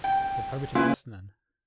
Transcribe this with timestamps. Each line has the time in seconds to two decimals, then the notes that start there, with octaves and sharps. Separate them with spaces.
0.04 G5
0.75 A#3 C#4 E4 F4 B4